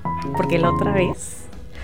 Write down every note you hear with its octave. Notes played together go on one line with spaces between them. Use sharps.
E2 B5
C#3
A#5
C#3
E2 C6
C#3